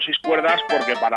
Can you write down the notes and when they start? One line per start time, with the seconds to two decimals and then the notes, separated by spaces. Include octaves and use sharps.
0.24 F4
0.48 A4 D5 A5
0.69 D5 E5 G5 G#5
0.81 D5 G5
0.94 A#4 D5 E5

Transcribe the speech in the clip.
seis cuerdas porque para